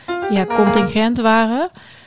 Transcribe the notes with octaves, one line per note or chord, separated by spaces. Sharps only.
F4
G4
G#4
A#3 A#4
G#4
A#4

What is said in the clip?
ja, contingent waren.